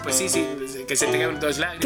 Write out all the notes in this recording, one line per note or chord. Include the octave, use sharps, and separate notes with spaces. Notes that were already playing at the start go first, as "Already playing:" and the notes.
C3
C3
A2
B2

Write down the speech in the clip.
Pues sí, sí, que se te caigan dos lágrimas.